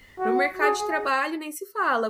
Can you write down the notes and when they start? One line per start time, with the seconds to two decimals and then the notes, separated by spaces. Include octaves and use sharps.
0.19 F#4
0.61 G#4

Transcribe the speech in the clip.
No mercado de trabalho nem se fala.